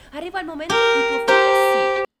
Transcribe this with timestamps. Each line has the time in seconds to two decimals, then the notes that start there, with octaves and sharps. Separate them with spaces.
0.70 G4 A#4
1.28 G4 A#4 C5 G5